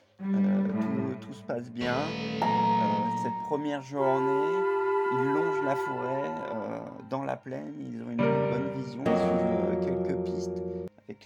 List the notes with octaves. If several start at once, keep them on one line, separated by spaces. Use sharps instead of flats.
G3
A2
D#1 A3 B4
A#2 F#3 A#3 A#5
F4 G4 A5 B5
F2 C#3 G3 A#4 D5
F2 F#3 A#3 F#4 A#4 D#5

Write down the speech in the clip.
Euh, tout, se passe bien. Euh, cette première journée, ils longent la forêt dans la plaine, ils ont une bonne vision, ils suivent quelques pistes avec